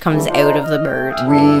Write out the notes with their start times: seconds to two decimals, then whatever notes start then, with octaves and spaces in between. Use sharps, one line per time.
0.10 C#3 E3 G3 A3
0.28 D4 D#4 F4 C5
0.63 D#5 F6
0.88 A3 G5 G6
1.11 E5 F5 G5 G#5 D#6
1.27 E2 G2 D4 E4 A4 E5